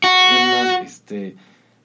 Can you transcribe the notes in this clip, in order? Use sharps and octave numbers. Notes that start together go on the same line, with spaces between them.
F#4